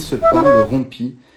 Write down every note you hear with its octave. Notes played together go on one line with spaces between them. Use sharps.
E5
E4
C#5